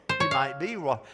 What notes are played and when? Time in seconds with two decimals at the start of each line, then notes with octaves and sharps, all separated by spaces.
0.09 C5
0.20 C#5
0.31 F5